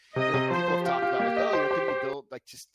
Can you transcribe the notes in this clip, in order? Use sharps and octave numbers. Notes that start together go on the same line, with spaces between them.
C3 D#5
C3
F3 C5
F3
F4 G4
F4
A#3
D#5
C5
C5
C5